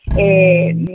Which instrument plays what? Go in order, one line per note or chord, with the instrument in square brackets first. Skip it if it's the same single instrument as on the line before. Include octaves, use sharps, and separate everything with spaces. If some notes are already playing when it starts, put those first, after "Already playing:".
[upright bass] A#2 E3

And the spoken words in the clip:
eh,